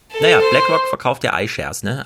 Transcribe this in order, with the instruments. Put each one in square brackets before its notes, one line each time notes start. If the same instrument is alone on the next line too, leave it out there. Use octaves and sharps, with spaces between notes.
[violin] A4
C5